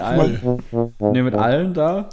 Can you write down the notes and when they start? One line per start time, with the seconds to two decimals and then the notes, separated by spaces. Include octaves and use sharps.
0.15 D#3
0.43 B2
0.73 A#2
1.02 G#2
1.31 G#2